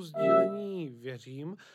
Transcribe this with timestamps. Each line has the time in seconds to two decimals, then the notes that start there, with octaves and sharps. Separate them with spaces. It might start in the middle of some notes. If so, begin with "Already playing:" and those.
0.16 C#3 G3 A#3 E5